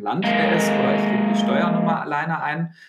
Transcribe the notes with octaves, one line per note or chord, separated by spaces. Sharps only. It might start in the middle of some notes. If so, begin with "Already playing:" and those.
G#3 A#3